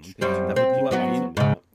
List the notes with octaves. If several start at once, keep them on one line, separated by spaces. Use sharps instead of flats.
F#2 G3 C4
C4
F#3 B3 F#4
G#2 C#3